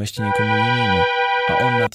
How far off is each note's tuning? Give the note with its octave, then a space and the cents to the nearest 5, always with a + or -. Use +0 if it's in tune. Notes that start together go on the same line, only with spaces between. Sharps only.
B4 -20 G5 +10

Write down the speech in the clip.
ještě někomu jinému a on nad